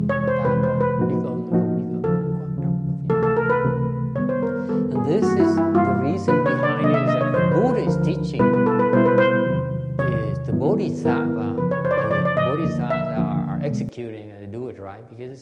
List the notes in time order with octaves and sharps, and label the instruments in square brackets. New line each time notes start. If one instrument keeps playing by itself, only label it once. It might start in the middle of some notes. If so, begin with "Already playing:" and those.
Already playing: [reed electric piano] F2 C3 E3 G#3
[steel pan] C#5
C5
[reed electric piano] F2 C3 E3 G#3 [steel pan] B4
[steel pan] C5
B4
[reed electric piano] A2 F3 A#3 D#4 F#4
A2 F3 A#3 D#4 F#4
[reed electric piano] D#2 C#3 F3 [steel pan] A4
[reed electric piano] D#2 C#3 F3
[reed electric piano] C#2 C3 E3 A3 [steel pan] A4
[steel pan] A4
A#4
B4
[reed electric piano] C#2 C3 E3 A3
[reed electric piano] F#2 D#3 G3 B3 [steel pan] C#5
[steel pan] C5
A#4
[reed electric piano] F#2 D#3 G3 B3 [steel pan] A4
[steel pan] G#4
[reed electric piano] G2 E3 G3 A#3 [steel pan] F#4
[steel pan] E4
E4
[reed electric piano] G2 E3 G3 A#3 [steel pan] F4
[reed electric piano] C3 D#3 F#3 A#3 D4 [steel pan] B4
[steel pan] C#5
D5
[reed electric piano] C3 D#3 F#3 A#3 D4 [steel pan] D#5
[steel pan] E5
D#5
C#5
[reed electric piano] D2 D3 F3 [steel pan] C5
[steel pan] B4
B4
[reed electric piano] D2 D3 F3 [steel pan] A#4
[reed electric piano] B2 G3 B3 E4 [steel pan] B4
[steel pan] B4
A4
B4
[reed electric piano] B2 G3 B3 E4 [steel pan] C5
[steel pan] B4
C5
[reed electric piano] E2 C3 D#3 F#3
[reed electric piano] E2 C3 D#3 F#3 [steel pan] C#5
[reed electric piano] G#2 D#3 F#3 B3 E4
[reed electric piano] G#2 D#3 F#3 B3 E4 [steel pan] A#4
[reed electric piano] F#2 C#3 F3 [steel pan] B4
[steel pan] C#5
C5
D5
C#5
[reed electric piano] F#2 C#3 F3 [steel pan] D5
[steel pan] D5
D#5
[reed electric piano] D#2 D3 F3 A#3
[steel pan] E5
[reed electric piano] D#2 D3 F3 A#3
B2 G#3